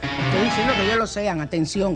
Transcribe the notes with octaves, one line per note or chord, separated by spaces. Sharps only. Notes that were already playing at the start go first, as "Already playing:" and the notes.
C#3
C3
A#2 G#3
E5 G#5
G2 A4
F#4